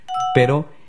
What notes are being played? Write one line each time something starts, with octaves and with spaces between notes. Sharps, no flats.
F#5
E6
F#5